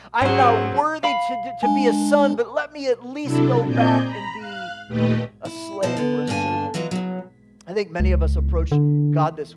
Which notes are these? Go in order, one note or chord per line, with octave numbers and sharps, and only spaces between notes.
G#2 F#3 C4 C#4 G#4 C5
F5 B5
G#3 D4 G#5
C3 F#3 D4 E4 A4
A#2 C4 D5 D#5 G#5 G6
A#5 B5
F5 F#6
D#2 A#2 A3 G4 B4 D#5
E4
B2 F3 F#3 E4 C5 A5
D3 B3
G2 D3 A#3 D4 G#5
E3 F#3 G#3 F4 F#4
C#3 F#3
C#2
D3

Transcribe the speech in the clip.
I'm not worthy to, to be a son, but let me at least go back and be a slave or a servant. I think many of us approach God this